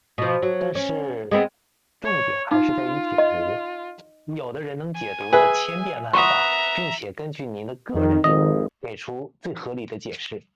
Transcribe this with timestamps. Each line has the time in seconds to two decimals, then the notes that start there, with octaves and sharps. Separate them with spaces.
0.18 B2 F3
0.42 F#3
0.75 C#4
1.31 G#3 B3 C4
2.05 C#5
2.51 D#4 F4
3.18 D#5
4.95 G#5
5.33 G#4 B4 E5
6.13 B4 E5 F#5 A#5 C6 C#6 D#6
7.94 F2 D#3
8.24 G#1 F2 D#3 D#5